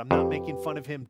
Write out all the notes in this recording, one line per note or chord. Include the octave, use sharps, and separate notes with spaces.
F2 G4 B4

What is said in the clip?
I'm not making fun of him.